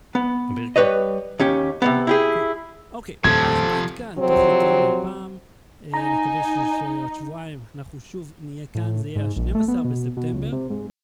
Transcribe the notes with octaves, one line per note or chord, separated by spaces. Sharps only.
B3
G3 B4 C#5 D#5
D#2 C#4 G4
C3 D#3 B3
E4 G4 G#4
D#1 F2 C3 F3 A4 G#6
F2 C3 F#3 C4
D#4 G#5 A#5
A2
G#2
A#1
A3
B3
B2
B2
C#2
C3
G#2